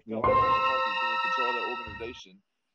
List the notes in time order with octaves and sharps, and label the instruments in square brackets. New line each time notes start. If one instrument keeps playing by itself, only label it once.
[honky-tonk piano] C5 C6 [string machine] A#5 E6